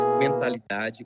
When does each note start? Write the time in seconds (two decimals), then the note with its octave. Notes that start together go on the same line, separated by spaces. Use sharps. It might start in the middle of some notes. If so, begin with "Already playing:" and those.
Already playing: B2 A#3 E4 G#4 B4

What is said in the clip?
mentalidade.